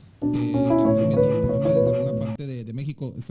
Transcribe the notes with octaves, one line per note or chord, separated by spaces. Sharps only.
B2 D4
B2 C#4
E4
A2 C#5
E3
C#5
A2 B4
E3
A2 C#5
E3 C#5
B4
B2
C#5
A2